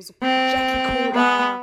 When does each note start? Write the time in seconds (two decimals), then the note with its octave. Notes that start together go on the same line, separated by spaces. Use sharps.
0.23 C4
1.14 B3